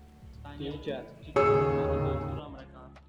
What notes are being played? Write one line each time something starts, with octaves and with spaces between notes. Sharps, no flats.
D#2 A2 C#3 G#4 C#5 E6